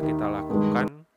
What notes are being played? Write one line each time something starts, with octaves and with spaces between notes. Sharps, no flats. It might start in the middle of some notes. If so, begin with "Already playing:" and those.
Already playing: D#2 D#3 A#3 E4 G4
G2 D#3 G#3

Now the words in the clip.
kita lakukan